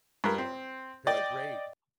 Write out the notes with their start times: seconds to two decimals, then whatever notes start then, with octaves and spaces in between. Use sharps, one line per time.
0.24 G2 A#4
0.38 C4
1.07 D5 D#5 G5 D6